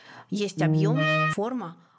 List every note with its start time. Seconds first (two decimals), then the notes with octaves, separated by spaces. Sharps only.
0.58 D#3
0.95 D#3 D#5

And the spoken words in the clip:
Есть объем, форма.